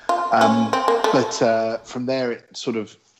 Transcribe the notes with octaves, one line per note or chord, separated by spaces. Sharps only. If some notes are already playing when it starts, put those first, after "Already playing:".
F4
C#4
C4
A#3
A3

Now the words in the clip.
Um, but uh, from there, it sort of